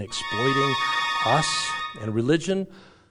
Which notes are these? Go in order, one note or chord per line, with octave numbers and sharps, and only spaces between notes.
A#5 C#6 D#6 A6 A#6